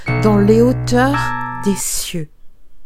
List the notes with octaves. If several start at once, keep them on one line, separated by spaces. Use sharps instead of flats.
B1 C#7
A5 A#5 D6 E6 G#6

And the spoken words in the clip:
dans les hauteurs des cieux.